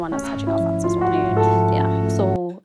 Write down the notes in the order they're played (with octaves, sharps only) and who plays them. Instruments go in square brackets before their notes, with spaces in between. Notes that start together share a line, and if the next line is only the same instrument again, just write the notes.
[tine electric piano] A3 [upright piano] C#4
[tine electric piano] G#2
[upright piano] E4
[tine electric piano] F3
[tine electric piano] C#4 [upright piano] F4
[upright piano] F#4
[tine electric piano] A3
G#2
[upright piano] A4
[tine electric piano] F3
C#4
A3